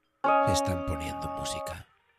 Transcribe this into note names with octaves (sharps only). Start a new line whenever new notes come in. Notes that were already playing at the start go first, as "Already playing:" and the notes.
C#4 C#5 D#5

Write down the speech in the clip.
Están poniendo música.